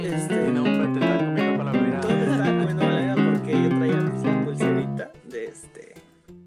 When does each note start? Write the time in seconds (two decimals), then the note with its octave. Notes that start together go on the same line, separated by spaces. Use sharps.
0.12 D#3
0.30 F#3 A3
0.48 B2
0.65 G#3 C#4
0.83 C3
1.01 F3 A3 C#4 E4
1.19 D#3
1.37 G#3 C#4 F#4
1.55 C#2
1.74 B2 G3 C4
1.91 F#2
2.09 D#3 G3 A#3
2.27 C#3
2.45 F3 A#3
2.63 D#2
2.81 D#3 G3 A#3 C#4
2.99 C3
3.17 D#3 G#3 C#4 F#4
3.35 C2
3.53 C3 F3
3.71 C3
3.89 D#3 F#3
4.07 C2
4.24 C3 D#3 G#3
4.42 D2
4.60 C3 D#3 F#3 A3
4.79 C#2